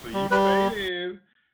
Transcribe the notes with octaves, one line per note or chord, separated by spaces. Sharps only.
G3
G3 B4